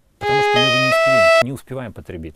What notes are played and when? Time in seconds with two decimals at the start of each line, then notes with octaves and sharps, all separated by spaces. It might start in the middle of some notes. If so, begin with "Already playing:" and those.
0.23 G#4
0.56 D#5
0.92 E5